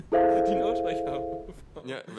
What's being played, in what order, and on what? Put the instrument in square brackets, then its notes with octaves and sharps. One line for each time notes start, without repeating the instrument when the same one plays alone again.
[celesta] E4 G#4 A4 C5 E5 F5